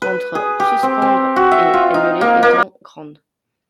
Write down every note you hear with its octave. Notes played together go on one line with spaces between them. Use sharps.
B4
G#4
G4
C4
C4
F#4
E5
F4
D#4
A#3
A#3